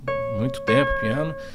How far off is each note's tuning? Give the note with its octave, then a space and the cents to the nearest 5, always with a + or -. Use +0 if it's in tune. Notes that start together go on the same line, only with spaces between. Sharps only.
C#5 -10
C#5 -30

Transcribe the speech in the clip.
muito tempo piano,